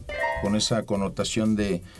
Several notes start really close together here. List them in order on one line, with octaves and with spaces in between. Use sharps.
D5 C5 E5 A#5 G#5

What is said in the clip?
con esa connotación de,